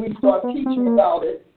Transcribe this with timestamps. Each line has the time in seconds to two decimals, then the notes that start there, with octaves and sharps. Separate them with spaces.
0.23 C4
0.44 B3
0.66 C4
0.77 B3
0.86 A#3